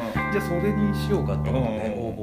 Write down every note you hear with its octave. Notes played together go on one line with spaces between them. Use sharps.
D2 G4 C5